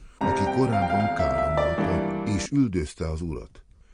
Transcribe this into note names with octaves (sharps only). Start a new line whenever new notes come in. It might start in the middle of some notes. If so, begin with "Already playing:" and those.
C2 C3 G3 C4 A#5
G5
F5
G5
F5
F5
E5
E5
D5
G2 E3 G3 A#3 D4